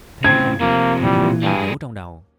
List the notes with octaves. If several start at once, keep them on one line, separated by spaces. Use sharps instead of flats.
A2 C#3 C4 G#6
C3 F3 A#3
A#2 E3 G3
G2 G3 G#4